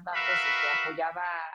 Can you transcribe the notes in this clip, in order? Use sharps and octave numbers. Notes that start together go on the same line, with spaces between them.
F#4 A#4 B4 E5 F5 B5